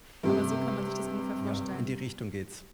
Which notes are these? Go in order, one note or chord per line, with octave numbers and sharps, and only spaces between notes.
G2 C3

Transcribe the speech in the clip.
Aber so kann man sich das ungefähr vorstellen. Ja, in die Richtung geht's.